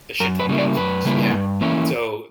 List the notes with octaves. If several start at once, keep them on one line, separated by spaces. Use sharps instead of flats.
F#2 A#4
B4
C#3 G3 A#3 E4
D5
F#2 B4
C#3 G3 A#3 E4
G2
E3 A#3 C#4 E4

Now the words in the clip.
a shit ton of cap space, Yeah. so